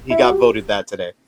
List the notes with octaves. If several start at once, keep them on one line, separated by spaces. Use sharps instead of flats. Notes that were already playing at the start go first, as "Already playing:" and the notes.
E4
F#4
G4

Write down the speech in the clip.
He got voted that today.